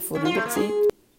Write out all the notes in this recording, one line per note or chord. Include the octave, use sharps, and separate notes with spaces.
C#4
F4
A3
A#3
G#4